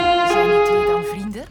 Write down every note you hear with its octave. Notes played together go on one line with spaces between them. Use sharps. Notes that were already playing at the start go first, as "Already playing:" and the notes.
Already playing: F4
G#4